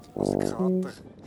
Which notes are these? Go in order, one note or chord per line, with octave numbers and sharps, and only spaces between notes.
G1
F#3